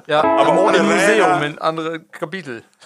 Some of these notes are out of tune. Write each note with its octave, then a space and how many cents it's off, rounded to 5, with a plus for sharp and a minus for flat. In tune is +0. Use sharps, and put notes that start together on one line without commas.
C#4 +0 E4 +0 A4 -35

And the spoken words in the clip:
Ja, aber ohne ein Räder, Museum in andere Kapitel.